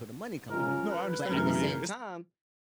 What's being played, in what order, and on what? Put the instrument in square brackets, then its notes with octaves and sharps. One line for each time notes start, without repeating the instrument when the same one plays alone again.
[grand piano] F3 G#3 C#4 F4 [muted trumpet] A#4
[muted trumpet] B4
[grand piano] F#2 C#3 E3 A3 [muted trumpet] A#4